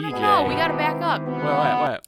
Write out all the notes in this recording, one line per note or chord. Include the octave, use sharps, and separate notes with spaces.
B2 B3
D#3 G#3 C4 E4 G4
B2 B3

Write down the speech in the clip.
no, no, no, we got to back up. What? What? What?